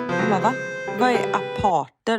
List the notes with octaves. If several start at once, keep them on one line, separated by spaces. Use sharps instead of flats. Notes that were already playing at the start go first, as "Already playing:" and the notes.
Already playing: B3 E4
F3 C5
F#3
G#3
C5
G3
G#3 B4
G3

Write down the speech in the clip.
De bara, va? Vad är aparter?